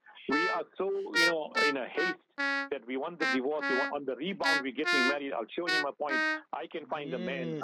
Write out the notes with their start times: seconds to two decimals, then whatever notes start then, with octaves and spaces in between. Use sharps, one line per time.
0.31 A4
1.15 A#4
1.56 A4
1.97 F#4
2.39 C#4
3.21 C4
3.61 C#4
4.45 C#4
4.86 F4
5.68 F#4
6.10 D#4